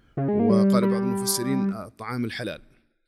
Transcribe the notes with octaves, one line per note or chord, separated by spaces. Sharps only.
C#3
G#3
A#3
G3
G3